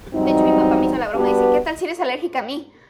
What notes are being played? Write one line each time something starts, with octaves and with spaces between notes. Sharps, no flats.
E2 G#2 F#3 G3 C4 D#4
G3 B3 D4 F#4 G4 B4